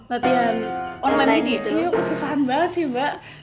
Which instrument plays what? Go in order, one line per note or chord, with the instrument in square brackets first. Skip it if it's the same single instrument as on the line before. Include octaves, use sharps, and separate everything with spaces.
[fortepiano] C3 F3 C4 F4 [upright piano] F#5
[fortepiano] D#3 A#3 D#4 G#4 [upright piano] D#5
[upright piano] C#5
[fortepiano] C#2 C3 F3 [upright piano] A#4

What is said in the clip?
Latihan online, Online gini. gitu. Iya, kesusahan banget sih, Mbak.